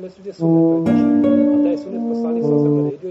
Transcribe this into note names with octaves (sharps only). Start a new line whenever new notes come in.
E3
A#3 D4
C#5
A#3
D3